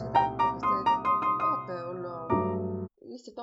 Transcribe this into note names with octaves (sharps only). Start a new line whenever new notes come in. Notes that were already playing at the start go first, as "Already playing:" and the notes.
Already playing: C2 A#2 A3
G5 A#5
A#5 D6
C6 D#6
A#5 D6
C6 D#6
C6 D#6
C6 D#6
G2 F#3 A3 A#5 D6